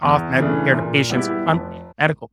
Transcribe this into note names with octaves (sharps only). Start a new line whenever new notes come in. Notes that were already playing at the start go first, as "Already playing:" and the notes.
E2
C#3 E3 A3 D4
A#2
G3 B3 E4 G4
F1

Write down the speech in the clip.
off medical care to patients unpaid medical